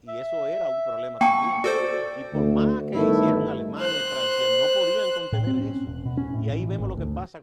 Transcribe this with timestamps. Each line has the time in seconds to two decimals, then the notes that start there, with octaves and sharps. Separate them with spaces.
0.08 E5
1.21 A#3 G5 A5 C#6
1.64 F#4 A4 C5 D5
2.33 D2
2.94 G1 D#3 A3 E4
3.78 C5 F#6
5.32 A2
5.47 C4
5.61 C#4
5.87 E1
6.05 B2
6.17 C#4
6.34 A2
6.51 A1
6.78 G#1
6.97 D2